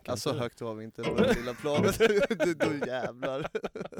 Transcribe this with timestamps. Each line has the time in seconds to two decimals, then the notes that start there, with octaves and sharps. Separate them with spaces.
1.03 D#2 D3 A#3 E4 C#5 C6
1.18 C#2 G#2 F3 A3 B3
1.74 B1 A2 F3 E4 F4 C#6
2.64 C#4 G#4 A4